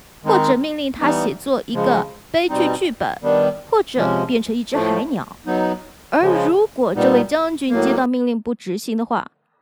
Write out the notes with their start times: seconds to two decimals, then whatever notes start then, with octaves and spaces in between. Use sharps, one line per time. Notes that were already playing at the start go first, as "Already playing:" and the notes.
0.24 D#3 G#3 C4 D#4
0.99 E3 G3 B3 D#4
1.74 C#3 F3 G#3
2.49 B2 G3 C4 D#4
3.23 D#3 G3 B3 D4
3.97 C3 F3 G#3 C#4
4.72 A2 F3 A3
5.46 F#3 B3 D#4
6.21 C#3 F3 G#3
6.96 A#2 G3 B3 D#4
7.70 A2 F#3 A#3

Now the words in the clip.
或者命令他写作一个悲剧剧本，或者变成一只海鸟，而如果这位将军接到命令不执行的话，